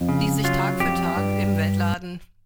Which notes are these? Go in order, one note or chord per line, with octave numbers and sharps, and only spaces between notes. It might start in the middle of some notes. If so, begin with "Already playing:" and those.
Already playing: F2
C#3
F#3 F4
F2 G4
G2